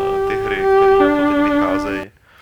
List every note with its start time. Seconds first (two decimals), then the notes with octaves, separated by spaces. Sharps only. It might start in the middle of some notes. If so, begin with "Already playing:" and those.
Already playing: G4
0.59 G4
0.99 D4